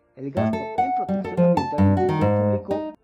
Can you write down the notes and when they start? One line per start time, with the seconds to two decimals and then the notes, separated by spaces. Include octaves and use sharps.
0.37 A2
0.53 A4
0.78 F#5
1.09 G3
1.24 A4
1.37 F3
1.57 A5
1.78 G2
1.97 F#4
2.09 D#3
2.21 G#2
2.71 D#4